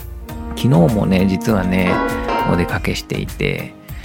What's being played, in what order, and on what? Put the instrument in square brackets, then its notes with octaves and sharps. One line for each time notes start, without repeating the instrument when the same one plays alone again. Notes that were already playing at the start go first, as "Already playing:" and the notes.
[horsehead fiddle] A#3
[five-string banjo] C#4 B4
C4 A#4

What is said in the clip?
昨日もね、実はね、お出かけしていて、